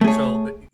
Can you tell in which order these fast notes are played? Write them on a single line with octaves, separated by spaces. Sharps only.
A3 G#4 C#5